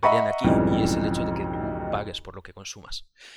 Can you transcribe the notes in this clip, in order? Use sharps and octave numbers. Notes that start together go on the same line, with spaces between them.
D#5 E5 F#5 A#5 B5 C#6
B1 F2 G#2 C#3 E3 G3